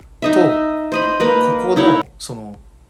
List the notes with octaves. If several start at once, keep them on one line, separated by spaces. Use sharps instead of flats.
D#4 D#5 E5
C5 D#5 B5
A#3 B4 D#5
D#4 E4 C#5 F#5